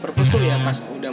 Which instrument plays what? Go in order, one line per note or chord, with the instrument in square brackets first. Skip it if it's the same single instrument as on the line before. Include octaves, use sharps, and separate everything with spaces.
[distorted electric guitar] C#3
C3
F#2
C3